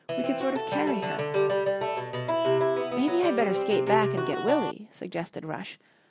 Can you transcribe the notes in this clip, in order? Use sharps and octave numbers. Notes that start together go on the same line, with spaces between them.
E3
C4
F#4
A4
G3
A3
D3
D3
G3
G3
G3
A3
B2
B2
E4
C3
E4
B3
B3
F#3
G3
C4
C4
C3
C3
C3
F#4
F#4
D4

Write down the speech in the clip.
we could sort of carry her." "Maybe I'd better skate back and get Willie," suggested Rush.